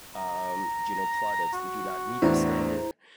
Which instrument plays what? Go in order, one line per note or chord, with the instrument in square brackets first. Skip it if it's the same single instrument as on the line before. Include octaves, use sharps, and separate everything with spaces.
[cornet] A#5
F#4
[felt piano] E2 A2 D4 [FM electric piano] E4 C5 A#5